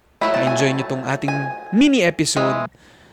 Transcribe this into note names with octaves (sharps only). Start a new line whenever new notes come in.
F#3 A3 E4 B5
A5
G#5
A5
G#5
E3 G#3